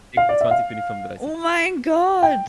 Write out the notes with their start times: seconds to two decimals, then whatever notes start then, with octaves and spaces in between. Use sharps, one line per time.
0.17 F5
0.29 D5
0.41 E5
0.51 F5
2.23 G5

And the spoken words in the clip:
2026 bin ich 35. Oh mein Gott!